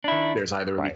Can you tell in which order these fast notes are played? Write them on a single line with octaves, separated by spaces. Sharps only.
D4 E4 D#3